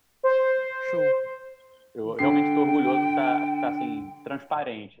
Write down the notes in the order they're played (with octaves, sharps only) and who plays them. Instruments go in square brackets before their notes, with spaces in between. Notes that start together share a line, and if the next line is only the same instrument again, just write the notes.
[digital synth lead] C5
[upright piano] D3 C7 [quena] G5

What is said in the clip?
Show. Eu realmente estou orgulhoso que está tá, assim, transparente.